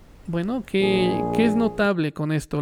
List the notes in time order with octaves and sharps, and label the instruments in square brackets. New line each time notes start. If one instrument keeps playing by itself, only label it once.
[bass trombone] A#1 [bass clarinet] G#4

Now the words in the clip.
bueno, ¿qué, ¿qué, es notable con esto?